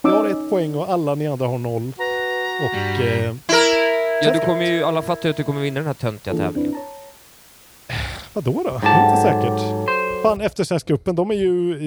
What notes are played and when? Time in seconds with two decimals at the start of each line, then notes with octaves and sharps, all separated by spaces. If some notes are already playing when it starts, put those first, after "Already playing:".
0.04 C#4 D#4 D6 E6
1.99 F#4 B4 A#5
2.74 G2 G3
3.49 E4 A#4
6.30 E3 A#3 D4 F4 G#4 A4
6.55 C4 D4 E4 B4
6.73 C#5 A5 A#5
8.83 G#2 F#3 G4 A4 A5
9.88 C5